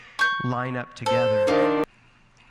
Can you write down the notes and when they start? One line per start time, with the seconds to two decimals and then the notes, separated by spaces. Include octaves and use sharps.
0.19 C#6 G6
1.06 A4 C5
1.47 D#3 D4 D#4 F4